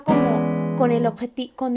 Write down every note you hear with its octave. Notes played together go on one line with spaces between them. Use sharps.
E3 G#3 B3 C#4 C#5 D5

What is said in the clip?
como con, el con,